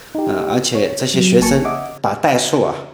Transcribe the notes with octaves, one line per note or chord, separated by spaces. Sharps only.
D#4 G4
C#5
F#3
A1 A#3 G#5 A5 C#6 C#7
D#5 E5 F#5 D6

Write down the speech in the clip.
嗯，而且这些学生把代数啊，